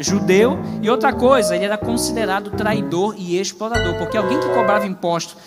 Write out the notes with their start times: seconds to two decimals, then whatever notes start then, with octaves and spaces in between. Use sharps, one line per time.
0.07 G#1
0.40 F#2
0.55 A1
0.86 A3
1.11 D#1
1.31 D#5
1.82 B1
2.19 G#4
2.53 C2
2.72 C#3
3.74 G1 A3 F#6 B6
4.09 B2 C5
4.48 F#3 C5 E5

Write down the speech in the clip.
judeu, e outra coisa, ele era considerado traidor e explorador, porque alguém que cobrava imposto